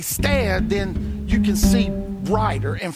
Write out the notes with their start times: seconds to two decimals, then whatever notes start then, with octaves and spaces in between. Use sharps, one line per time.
0.19 G2
0.32 E2
0.59 A3
0.77 D#2
0.95 C#2
1.31 G#3
1.63 G3
2.32 G#1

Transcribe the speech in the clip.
stand, then you can see brighter and